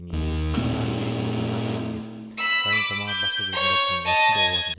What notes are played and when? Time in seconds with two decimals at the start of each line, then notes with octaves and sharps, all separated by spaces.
0.13 D#2
0.57 A#2 A3 C4
2.38 B5 E6
2.75 D6
3.07 G6
3.52 C#5
4.05 D#5 A5
4.34 G#6